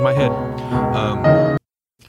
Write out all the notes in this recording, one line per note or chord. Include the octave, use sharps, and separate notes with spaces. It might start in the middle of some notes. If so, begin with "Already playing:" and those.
Already playing: C#5
C#2 B2
C#2 B2
D#2 C#3 E3 D#5